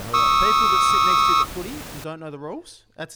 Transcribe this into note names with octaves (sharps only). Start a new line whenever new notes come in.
C#6 D#6 E6